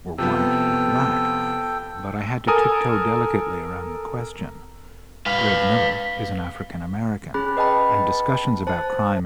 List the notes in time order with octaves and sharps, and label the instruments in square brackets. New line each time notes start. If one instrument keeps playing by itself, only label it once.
[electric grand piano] C3 F3 B3 [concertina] A4 G5
[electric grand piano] A4 A#4 G#5 D#6
[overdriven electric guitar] B4 F5
[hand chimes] C#4 G#4 B5 F#6
B4 D#5 G5 A5 B5
C5 A5